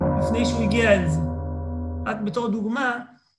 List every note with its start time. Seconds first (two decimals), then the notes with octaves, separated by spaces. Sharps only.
0.01 G1 E2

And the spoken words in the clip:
לפני שהוא הגיע אל זה. רק בתור דוגמה,